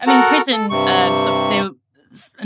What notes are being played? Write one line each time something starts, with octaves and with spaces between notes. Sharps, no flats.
F#4 A4 A#4 F#5 A#5
A4
G2 C3 C#6